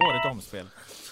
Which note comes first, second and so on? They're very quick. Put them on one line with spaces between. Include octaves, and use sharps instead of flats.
A#5 B5 E5